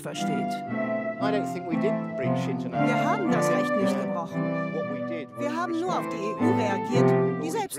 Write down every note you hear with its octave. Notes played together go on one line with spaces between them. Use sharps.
E3 G3 B3 F5
B2 A3 C4 E5
C3 F3 C4 F5
E3 A3 C4 E5
C3 F3 B3
D3 A3 C4 F5
D3 F3 B3 D5
C3 G3 B3
E3 G3 C4 D5
B2 B3
B2 B3 D5
E3 A3 C4 C5
A2 G3 B3 A4
C3 F3 B3 G4